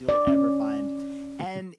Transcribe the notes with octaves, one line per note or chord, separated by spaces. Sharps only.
D5
C#4